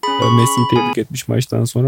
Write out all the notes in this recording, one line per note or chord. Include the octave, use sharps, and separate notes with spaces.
C#4 G#4 B5
C#6
B5
B5
B3 G#4 G#5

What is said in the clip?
E, Messi'yi tebrik etmiş maçtan sonra.